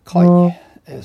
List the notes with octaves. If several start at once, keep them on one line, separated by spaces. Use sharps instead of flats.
F3